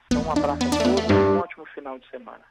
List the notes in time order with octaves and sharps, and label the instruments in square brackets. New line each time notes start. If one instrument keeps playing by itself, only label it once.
[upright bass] E2 [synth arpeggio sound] B3
[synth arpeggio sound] D4
B3
D4
A3
B3
A3
[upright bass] G2 [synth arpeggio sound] G3